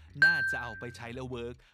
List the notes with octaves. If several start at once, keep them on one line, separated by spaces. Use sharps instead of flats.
G6